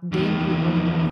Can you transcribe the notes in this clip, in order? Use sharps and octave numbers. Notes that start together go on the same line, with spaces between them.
E2 D#3